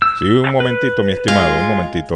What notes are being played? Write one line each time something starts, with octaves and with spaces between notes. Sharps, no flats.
E6
B4
G#3 F4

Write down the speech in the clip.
Sí, un momentito, mi estimado, un momentito.